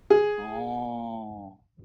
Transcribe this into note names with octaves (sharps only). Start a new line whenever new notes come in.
G#4